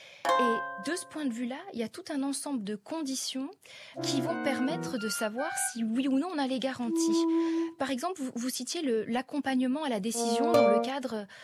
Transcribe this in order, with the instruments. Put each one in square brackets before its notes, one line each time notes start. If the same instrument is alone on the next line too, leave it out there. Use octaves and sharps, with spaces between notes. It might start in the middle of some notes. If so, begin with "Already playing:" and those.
[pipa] C#3 C5
[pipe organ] C3 C4 D4 E4 F4
A#3 D#4 C5 F#5
E3 F#3 B3 F#4 A#4
F6
F#5 G5
[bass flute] E4
[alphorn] A#3
[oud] D5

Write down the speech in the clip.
Et de ce point de vue-là, il y a tout un ensemble de conditions qui vont permettre de savoir si oui ou non on a les garanties. Par exemple, vous, vous citiez l'accompagnement à la décision dans le cadre